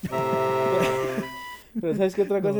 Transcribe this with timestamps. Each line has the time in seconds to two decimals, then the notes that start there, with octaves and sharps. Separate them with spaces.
0.12 A2 C3 E5 A#5
1.22 B5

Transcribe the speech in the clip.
pero, pero ¿sabes qué otra cosa No.